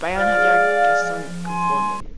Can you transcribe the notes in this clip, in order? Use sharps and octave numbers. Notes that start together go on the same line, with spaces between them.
F3 D5 F5
G#2
G#3
G#3
F3
F3
G2 G#5 C6
G3